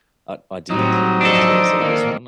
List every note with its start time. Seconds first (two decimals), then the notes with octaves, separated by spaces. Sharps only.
0.70 A2 F#3 G3 C4 D#4
1.21 F3 D4 A4 C5 D#5
1.81 D#3 A#3